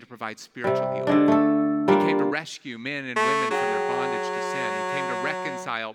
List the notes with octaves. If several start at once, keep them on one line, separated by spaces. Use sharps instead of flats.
C3 G3
D3 G#3 D4
A3 A4
G3 A#3 D4 F4
A3
F#3 G#4 F#5 G5